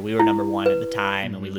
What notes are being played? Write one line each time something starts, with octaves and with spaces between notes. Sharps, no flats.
E4
B4